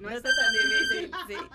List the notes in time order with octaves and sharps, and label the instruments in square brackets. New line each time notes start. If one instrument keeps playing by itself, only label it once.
[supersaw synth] G6